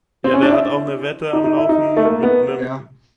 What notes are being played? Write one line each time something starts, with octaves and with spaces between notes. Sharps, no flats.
C4
C#4
D4
E4
D#4
D#4
E4
D#4
A3
A#3
B3